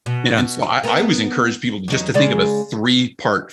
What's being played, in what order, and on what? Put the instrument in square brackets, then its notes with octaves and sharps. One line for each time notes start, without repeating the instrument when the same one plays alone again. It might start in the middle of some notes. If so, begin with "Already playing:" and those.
[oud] B2
B3 A#4
E2 F#3 D#4
C#3 G#3 D5